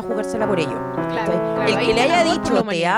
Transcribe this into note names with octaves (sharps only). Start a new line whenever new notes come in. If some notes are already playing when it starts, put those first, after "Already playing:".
Already playing: F#3
C#4
C3
C3
E3
A3
C3
C3
G#3
C4